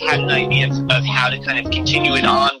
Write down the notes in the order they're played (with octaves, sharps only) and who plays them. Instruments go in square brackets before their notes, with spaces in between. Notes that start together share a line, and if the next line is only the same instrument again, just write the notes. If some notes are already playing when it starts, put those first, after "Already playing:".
Already playing: [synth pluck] C#4 [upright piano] A#4 B4 C#5
[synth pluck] C#3 [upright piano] G#4
[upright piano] F#4
[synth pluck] G#3 [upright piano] F4
[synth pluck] C#3
C#4
C#3
G#3
C#3
C#4
[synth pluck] F2 [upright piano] D#4
[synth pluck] C#3
[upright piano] F4
[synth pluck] F2
[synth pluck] G#3 [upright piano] F4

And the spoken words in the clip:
had an idea of, of how to kind of continue it on,